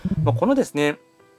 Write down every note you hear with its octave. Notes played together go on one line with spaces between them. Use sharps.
F#3
G3
D#3
A#2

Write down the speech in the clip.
まあ、このですね